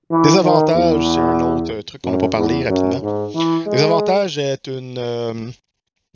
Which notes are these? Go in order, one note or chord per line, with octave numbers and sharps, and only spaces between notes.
E3
D#3
E2
F#2
E2
F#2
G#2
E3
G#3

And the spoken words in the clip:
Désavantage, c'est un autre euh, truc qu'on n'a pas parlé rapidement. Désavantage est une, euh,